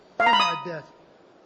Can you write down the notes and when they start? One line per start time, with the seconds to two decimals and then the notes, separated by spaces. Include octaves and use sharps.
0.20 F5
0.26 A#5
0.33 B5
0.40 D#6